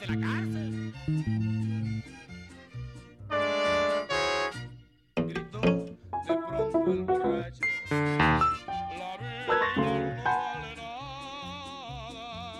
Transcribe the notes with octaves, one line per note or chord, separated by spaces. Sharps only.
A2
D#3
A2
G#3 A3 D4 D5
E4 F#4 G#4 C5 C#5
E2
G4
F2 C#4
G#5
E4
A4
E4
F#3
F#4
C#2
C7
D3
D#2
E6
G5
A#4 B4 A5 E6 F#6 G#6
C6 C#6 A6 A#6
D2 C#3 F#3 A3 C6
F#5 G#5 A5 B5 C6 G6